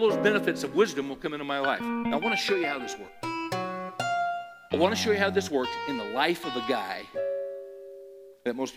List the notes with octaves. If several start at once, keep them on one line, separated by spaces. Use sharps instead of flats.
E3 G#3 C4 C#4 D#4
F#6
A#3
A#3
G5
B4
F5
G4
E4
F#3
F5
F#2
A#4
F#4
G4 C#5 D5 E5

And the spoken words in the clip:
those benefits of wisdom will come into my life. Now, I want to show you how this works. I want to show you how this works in the life of a guy that most